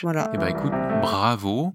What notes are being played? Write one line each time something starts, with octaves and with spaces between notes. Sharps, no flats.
A3
E3
C2
C3
A3